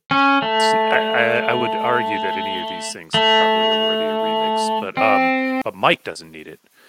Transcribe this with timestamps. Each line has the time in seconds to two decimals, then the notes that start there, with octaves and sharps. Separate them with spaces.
0.11 C#4
0.42 A3
3.14 A3
4.97 C4